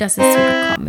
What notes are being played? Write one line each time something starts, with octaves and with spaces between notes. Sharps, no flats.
C4 D#4 C5
E4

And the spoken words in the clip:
dass es so gekommen